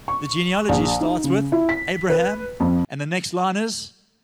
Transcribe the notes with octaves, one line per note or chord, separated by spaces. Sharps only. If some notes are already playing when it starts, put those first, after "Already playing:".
C#6
A#1
D#4
C#3
E4
B6
B4
F2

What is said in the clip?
The genealogy starts with Abraham, and the next line is